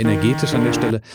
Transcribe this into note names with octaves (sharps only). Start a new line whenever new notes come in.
D#3
D3
A#2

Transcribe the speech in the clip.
energetisch an der Stelle,